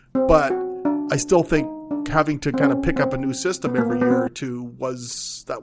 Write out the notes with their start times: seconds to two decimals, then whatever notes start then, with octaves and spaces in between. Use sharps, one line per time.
0.15 C4
0.50 F#4
0.85 D4
1.56 D#4
1.91 D4
2.54 C4
2.61 C#4
2.96 C4
3.67 B3
3.78 A#3
3.90 B3
4.01 B3
4.11 C4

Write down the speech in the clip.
But I still think having to kind of pick up a new system every year or two was that